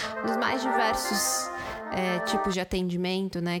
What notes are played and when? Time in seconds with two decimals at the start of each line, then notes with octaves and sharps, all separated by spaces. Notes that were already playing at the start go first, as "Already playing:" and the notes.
0.02 A3 D#5
0.16 C5
0.23 D4 G4
0.29 C5
0.43 A3 A#4
0.53 A4
0.64 D4 G4 A#4
0.74 D5
0.84 C4
1.04 F4 F5
1.15 D#5
1.25 C4
1.45 F4
1.66 A3
1.86 D#4 G4
2.06 A3 D5
2.27 D#4 G4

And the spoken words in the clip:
nos mais diversos eh, tipos de atendimento, né?